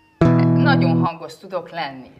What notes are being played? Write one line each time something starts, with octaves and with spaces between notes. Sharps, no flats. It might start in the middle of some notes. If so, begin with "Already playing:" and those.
B2 E3